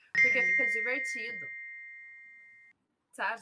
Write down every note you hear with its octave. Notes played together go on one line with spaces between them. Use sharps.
A#6 C7